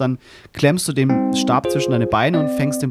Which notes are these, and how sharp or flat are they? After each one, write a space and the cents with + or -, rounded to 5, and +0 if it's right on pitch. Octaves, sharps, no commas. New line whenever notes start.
G3 +35 C4 +0 D#4 +35
F4 +5 G#4 +0 C5 +0
C4 -25 D5 +25